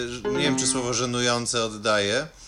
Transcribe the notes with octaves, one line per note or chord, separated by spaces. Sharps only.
G#3
F3
C3